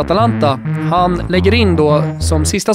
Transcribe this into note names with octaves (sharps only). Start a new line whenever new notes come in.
C#2
A2
D#3
A1
F2
D#3
E2